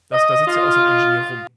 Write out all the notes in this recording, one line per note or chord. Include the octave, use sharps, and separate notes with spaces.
D#5
F4